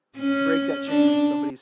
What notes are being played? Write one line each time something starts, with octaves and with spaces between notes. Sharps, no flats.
C#4
D4